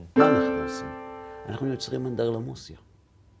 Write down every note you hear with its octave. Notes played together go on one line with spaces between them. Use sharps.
C4 A4 D5 E6